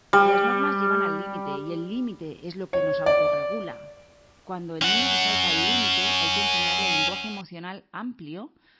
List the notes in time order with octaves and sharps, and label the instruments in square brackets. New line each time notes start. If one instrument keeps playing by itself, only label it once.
[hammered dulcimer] G3
[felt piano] C#5
D5
[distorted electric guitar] C#4 F#5